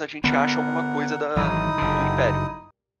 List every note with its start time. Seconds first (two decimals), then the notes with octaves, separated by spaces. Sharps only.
0.24 D3 B3 A#4 F#5
1.36 G#1 E3 F#3 D#4 E4 D#6
1.78 F#1 D3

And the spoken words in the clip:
a gente acha alguma coisa da, do Império.